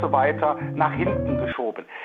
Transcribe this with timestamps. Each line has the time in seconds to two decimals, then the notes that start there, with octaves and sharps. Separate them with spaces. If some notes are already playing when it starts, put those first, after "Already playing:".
Already playing: G#2 C5
0.10 E3
0.26 E3
0.44 E3
0.61 C#3
0.77 C#3
0.95 E1
1.06 C5
1.11 E2 C#5
1.28 C#3 D5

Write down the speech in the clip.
so weiter nach hinten geschoben.